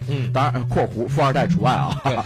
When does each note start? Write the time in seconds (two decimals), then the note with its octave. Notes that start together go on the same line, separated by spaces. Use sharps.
0.01 B2
1.08 C#3
1.34 E3
1.42 F#3
1.49 E3
1.61 C#3
1.74 C#3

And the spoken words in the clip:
嗯。当然呃（括弧富二代除外啊），